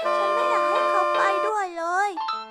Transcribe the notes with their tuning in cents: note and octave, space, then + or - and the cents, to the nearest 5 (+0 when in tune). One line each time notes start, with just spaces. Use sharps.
F4 +0 D5 +25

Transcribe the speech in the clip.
ฉันไม่อยากให้เขาไปด้วยเลย